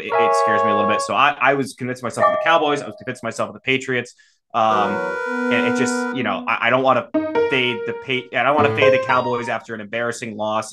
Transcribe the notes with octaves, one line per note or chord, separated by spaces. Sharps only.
A#4 C#5 E5 G#5
D#5 E5 F#5 G#5 D6
E2 F#3 A#4 B4
B3
D#4
A#4
A2
C5
A#5